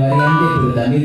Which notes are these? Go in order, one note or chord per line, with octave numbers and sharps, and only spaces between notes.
B5
F#6
D6